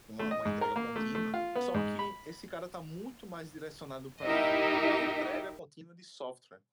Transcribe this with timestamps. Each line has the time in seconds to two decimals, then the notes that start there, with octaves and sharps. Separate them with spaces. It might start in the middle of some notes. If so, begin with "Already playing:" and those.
0.19 A3
0.31 D#5
0.45 G#2
0.61 A#4
0.76 A#3
0.96 A3
1.15 A3
1.34 F4
1.55 B3
1.74 G#2
1.99 B5
4.24 D#4 E4 G4 A#4 D#5 E5